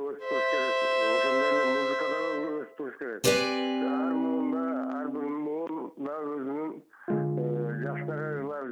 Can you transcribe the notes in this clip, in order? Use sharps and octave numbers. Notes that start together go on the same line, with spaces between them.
C5 E5
C4 G4 B4 C5 D5 G#5
D3 G#3 F4